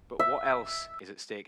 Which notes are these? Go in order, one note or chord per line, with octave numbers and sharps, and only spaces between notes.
E5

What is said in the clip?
But what else is at stake?